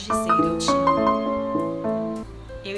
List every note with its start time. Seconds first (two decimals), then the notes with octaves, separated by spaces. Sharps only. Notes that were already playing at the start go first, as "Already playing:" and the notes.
0.10 A3 D6
0.29 D#6
0.39 E3
0.68 C#4 C#6
0.87 C6
0.97 A3
1.07 C6
1.26 C#4
1.55 E3
1.84 A3